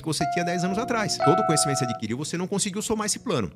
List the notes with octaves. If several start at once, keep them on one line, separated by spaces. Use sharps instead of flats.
F5
E5 F#5 E6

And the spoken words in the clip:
que você tinha 10 anos atrás. Todo o conhecimento que você adquiriu, você não conseguiu somar esse plano.